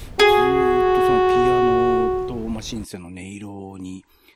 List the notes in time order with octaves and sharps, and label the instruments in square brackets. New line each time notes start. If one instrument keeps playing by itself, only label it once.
[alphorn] F#4 [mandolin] G#4